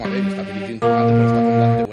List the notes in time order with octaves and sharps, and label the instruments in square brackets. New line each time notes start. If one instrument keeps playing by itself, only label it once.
[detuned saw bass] G3
[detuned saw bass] A#2 [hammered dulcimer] A#3